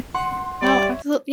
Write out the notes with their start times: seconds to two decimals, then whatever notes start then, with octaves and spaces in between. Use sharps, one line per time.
0.14 F#5 C6
0.62 G3 C#5 D5 E5 B5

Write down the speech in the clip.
No, absolutely.